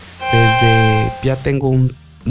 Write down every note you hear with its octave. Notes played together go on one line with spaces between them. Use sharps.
C5 G5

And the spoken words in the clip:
desde ya tengo un,